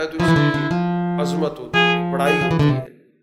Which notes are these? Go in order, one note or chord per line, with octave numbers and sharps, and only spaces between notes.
F3 E4
E3
D3
D3
F3
F3 G#4
G#4
F3
E3
D3
C3